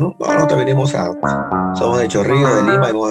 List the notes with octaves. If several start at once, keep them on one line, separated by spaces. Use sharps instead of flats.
D4
C#2
F#2
C#3
C3
G3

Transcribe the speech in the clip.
no? nosotros venimos a, somos de Chorrillo, de Lima, hemos